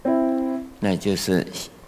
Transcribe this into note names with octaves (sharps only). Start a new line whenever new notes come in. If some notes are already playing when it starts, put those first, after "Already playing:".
C4 E4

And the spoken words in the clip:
那就是